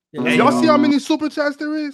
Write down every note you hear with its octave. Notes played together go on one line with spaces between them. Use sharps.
B2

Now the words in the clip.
Yeah, let's Hey. Y'all see how many super chats there is?